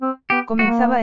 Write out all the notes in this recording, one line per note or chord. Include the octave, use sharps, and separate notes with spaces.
C4
B3 G4
A#3 F#4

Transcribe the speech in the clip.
Comenzaba a